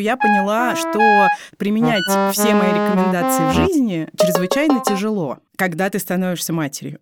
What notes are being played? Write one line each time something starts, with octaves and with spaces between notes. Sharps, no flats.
G#5
E4
G#5
D#3
F#6
G3
G#3
F#3
C4
E2
D#5
C#5
C#5
C4
C4